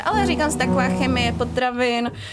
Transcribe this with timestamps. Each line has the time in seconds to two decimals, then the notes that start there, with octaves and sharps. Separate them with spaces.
0.11 D#2 F#3 B3
0.60 F2 A#2 D#3 F#3 B3
1.05 E2 A2